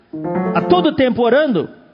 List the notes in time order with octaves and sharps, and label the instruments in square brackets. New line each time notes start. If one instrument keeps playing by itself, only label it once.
[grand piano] D#3
F3
F#3
A3
F3